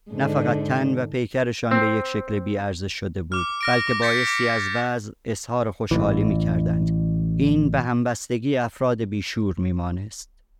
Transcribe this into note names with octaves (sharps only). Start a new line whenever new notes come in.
G#2 D3
C4
D6 F6
F6 A#6 D7
D6
G6 A6 B6 C#7
D6 C#7
A1 E3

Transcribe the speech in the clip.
نه فقط تن و پیکرشان به یک شکل بیارزش شده بود بلکه بایستی از وضع اظهار خوشحالی می کردند. این به همبستگی افراد بیشور میمانست.